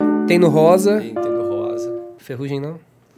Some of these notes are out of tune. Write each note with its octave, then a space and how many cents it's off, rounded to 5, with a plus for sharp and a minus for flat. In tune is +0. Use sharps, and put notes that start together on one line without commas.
A3 -35 D4 +30 F#4 +10
F4 +0 D5 +20